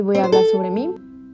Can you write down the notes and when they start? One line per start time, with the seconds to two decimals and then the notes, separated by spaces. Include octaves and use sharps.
0.15 C4
0.23 C5
0.32 A4